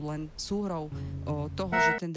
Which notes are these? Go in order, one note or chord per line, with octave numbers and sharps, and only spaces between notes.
F1 C#3
A3 A#4 E5 F#5